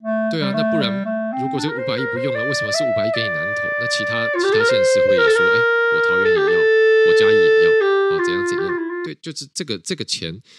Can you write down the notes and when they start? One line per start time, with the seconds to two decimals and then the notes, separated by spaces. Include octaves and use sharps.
0.03 A3
0.41 G3
0.54 A3
0.80 G3
1.05 A3
1.32 C4
1.58 D4
1.69 A#4
1.78 C5
1.97 A#4
2.16 C5
2.35 D5
2.68 D5
2.74 E5
3.14 D5
4.35 F4
4.43 G4
4.53 A4
4.60 A#4
4.69 C5
5.08 C5
5.18 A#4
5.27 A4
5.36 A#4
6.25 A4
6.37 G4
6.48 A4
7.81 G4
8.19 F4
8.58 G4
8.68 F4
8.79 E4
8.90 F4